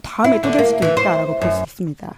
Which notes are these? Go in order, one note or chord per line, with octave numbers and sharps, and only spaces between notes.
E4
D3
A#3
E3
C5
F#2